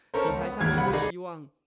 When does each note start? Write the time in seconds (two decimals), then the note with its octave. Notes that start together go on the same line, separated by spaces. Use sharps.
0.14 C#4 A4 A#4 C5
0.28 C#2
0.41 B3
0.60 G#1 D#2 G#6
0.78 C2 C3 F#5 B5
0.93 D#4 G#4 D5 D#5